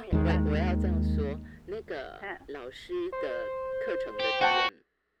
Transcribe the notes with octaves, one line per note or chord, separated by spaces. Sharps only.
D#2 D#3 G#3
C5
G4
F#4 F#5 G5 A5